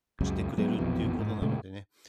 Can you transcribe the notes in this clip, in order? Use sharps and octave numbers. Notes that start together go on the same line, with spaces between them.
C#2 F#2 C#3
F#3 G#3 B3
A#1 F2 B2 E3
G#2
A#2 C#3 G#3 A3